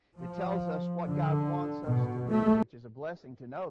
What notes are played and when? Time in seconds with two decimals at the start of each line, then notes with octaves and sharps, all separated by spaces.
0.18 F3
1.06 D3
1.85 B2
2.31 A3